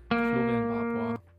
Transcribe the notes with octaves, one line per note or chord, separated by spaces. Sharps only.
A#3